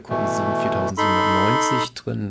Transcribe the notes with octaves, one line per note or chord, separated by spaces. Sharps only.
B2 E3 A3
D#4 A4 B5 C6